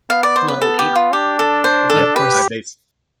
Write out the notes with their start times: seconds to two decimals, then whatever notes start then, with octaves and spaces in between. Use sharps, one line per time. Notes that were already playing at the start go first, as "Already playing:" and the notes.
0.10 B3 F5
0.23 D5
0.36 C5
0.48 B4
0.61 B3 A4
0.79 G4
0.95 F4
1.13 D4 G4
1.39 A4
1.64 C5
1.90 A4
2.16 G4 B4